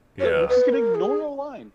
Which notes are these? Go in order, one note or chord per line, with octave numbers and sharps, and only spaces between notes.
C#5
B4
B4
A#4
G#4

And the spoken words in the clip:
Yeah. We're just gonna ignore a line.